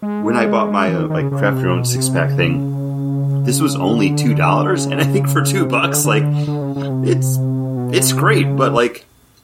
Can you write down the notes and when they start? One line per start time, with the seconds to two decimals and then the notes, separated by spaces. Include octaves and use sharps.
0.02 G#3
0.88 E3
0.99 D#3
1.10 D#3
1.21 C#3
1.31 C#3
1.53 C3
1.74 B2
1.96 C3
2.17 C#3
3.89 D3
4.75 C#3
5.61 C3
5.72 C#3
5.83 C#3
5.93 D3
6.04 D3
6.47 D3
6.61 C#3
6.76 C#3
6.90 C3
7.76 B2
7.98 C3
8.19 C#3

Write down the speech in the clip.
when I bought my uh, like craft your own six pack thing. This was only two dollars, and I think for two bucks, like it's it's great, but like